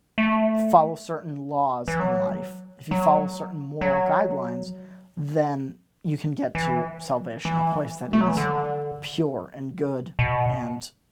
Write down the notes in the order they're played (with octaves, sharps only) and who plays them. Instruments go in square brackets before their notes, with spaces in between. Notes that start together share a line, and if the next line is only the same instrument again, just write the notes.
[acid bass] A3
E3
F#3
F#3
F#3
E3
E3
A3
F#3
E3
D3
B2